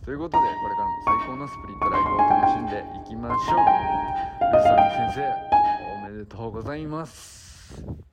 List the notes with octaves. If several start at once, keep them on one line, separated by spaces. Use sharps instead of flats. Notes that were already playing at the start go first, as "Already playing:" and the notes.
A#5
C#6
C#6
C6
C6
G#5
G5
G5
C6
A#5
G#5
G5
F5
D#5
F5
G5
G#5